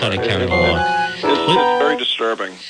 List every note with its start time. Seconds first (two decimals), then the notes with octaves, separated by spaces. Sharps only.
0.17 B2
0.51 F3 F#3 C7
0.75 G#5 F#6
1.23 E2 D4 E4 A#5 B5 E6
1.56 B3 G5